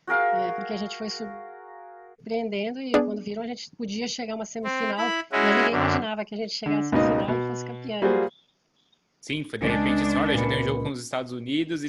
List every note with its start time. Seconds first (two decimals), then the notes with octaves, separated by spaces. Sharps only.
0.07 F#4 G#4 A#4 F5
2.94 B3 D4 G#4 D5
4.64 C4
4.97 E4 B5
5.32 G#3 C#4 E4 F#4
5.71 F#2 D3
6.66 D3
6.92 C#2 B2 A#3 D#4 D#5
7.28 B2
8.02 G3 A#3 F4 F#4 G#4 C5
9.62 C#2 G#3 D4
10.33 A#2 B4 C#7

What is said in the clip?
é, porque a gente foi surpreendendo e quando viram a gente podia chegar a uma semifinal, mas ninguém imaginava que a gente chegasse à final e fosse campeã ainda. Sim, foi de repente assim, olha, já tem um jogo com os Estados Unidos e